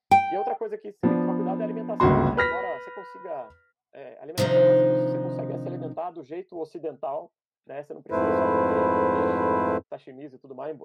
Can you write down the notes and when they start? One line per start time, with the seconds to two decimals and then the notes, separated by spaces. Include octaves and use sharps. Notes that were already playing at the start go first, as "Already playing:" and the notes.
0.11 G5
1.03 F3 B3 D4
2.00 G1 C#2 A#3 F#4 C6
2.37 B4 F6 A#6 B6
4.38 C3 D#3 F3 D4 D#4
8.11 F2 G#2 A3 E4 B4 C5